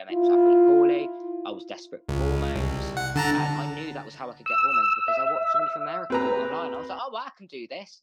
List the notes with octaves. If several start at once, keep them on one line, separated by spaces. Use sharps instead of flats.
E4 F4
C#2
C2
F#5
D3 A5 A#5
E6
E5
C4 B4 A#5